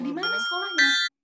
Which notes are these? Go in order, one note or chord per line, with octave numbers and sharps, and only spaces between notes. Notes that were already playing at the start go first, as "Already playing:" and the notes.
F6
G6 A6 B6